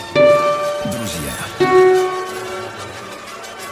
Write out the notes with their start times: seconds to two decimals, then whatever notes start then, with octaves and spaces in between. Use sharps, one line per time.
0.16 D5
1.60 F#4